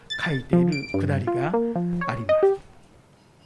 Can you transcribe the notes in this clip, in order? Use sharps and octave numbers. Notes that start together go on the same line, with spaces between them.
A6
F3
D7
G2
F4
A#3
F3
C#5
D#5
G4